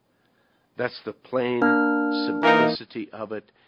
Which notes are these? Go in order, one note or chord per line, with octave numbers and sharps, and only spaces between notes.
A#3 D4 F6
E3 A#3 D#4 A#4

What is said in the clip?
That's the plain simplicity of it.